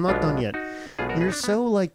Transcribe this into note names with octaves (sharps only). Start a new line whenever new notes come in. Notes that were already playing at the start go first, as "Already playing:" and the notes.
B1 B2 G#3 B3 D4 F4
D#4 F#4
B1 B2 G#3 B3 F4 G#4
F#4 A#4
G#4 B4
D#4
D4
B3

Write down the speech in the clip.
not done yet. You're so like